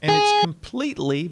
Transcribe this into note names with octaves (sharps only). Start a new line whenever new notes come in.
G#4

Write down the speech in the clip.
で